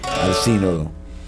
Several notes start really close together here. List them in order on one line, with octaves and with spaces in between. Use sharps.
F#4 C#4 A3 D4